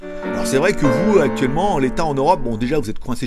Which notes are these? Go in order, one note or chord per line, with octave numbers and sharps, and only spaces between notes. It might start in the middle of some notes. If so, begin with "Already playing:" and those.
Already playing: F#3 D4
F#3 A#3 D4
A#2 A3 D4 C5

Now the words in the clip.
Alors c'est vrai que vous, actuellement, en l'état en Europe, bon déjà vous êtes coincé